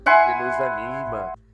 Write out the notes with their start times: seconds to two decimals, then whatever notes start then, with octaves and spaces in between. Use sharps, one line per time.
0.06 E4 F#5 G#5 C6